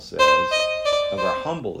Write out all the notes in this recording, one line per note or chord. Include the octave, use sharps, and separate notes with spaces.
C5
D#5
D5
C5